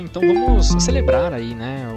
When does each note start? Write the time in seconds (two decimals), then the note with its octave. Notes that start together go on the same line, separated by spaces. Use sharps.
0.22 F4
0.36 G5
0.48 G1
0.70 F3
0.90 D2
1.08 C5